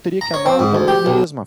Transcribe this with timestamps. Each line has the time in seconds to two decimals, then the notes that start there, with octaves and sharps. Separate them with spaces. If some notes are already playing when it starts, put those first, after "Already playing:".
0.21 A#5
0.34 C#5
0.46 C4
0.59 G#2
0.75 D2
0.88 G4
1.06 B1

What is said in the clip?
teria que amá-lo da mesma